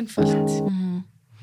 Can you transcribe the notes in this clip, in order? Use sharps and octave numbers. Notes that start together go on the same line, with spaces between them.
D#3 G#3 C#4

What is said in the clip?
einfalt. Mhm.